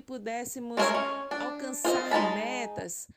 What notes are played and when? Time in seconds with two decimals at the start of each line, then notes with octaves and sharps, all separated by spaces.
0.77 G#3 A3 B3 A#4 C#5
0.95 C#4
1.31 D4
1.84 F4 C5 D#5
2.11 G#3 D#4 A5 B5